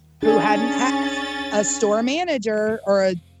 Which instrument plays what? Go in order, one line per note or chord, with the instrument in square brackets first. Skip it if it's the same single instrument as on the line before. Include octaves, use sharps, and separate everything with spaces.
[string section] C#4 A6 [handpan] D4 G#4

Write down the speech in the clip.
who hadn't had a store manager or a